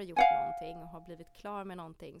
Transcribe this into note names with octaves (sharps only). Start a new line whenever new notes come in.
F5 F#5 G#5